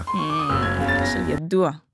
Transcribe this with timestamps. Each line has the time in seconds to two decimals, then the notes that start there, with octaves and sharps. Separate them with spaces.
0.07 C6
0.19 C#6
0.30 D6
0.39 D#6
0.49 F#1 E6
0.63 G#6
0.76 E2 C#3
0.88 A6
1.01 E2 A#6